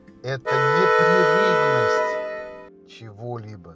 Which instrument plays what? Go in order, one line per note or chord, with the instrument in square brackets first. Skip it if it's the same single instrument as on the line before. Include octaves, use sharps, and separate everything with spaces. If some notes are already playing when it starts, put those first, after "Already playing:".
[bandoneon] A4 B4 D#5